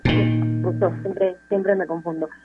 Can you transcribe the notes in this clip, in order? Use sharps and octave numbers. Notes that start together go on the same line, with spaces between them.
A#2 D#3